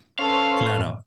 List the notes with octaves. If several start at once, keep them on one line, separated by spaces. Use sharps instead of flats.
C#4 A4 B4 C5 F5